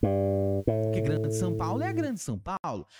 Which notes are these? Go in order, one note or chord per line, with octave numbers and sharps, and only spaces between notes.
G2
A2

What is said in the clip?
Porque Grande São Paulo é a Grande São Paulo.